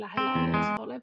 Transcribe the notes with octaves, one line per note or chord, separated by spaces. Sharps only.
C4
E2
G#3